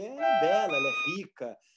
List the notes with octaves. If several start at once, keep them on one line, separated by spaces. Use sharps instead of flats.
E5 G5
D#6